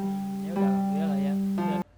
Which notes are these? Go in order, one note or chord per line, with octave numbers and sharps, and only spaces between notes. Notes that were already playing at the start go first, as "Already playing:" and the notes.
Already playing: G3
G3
F3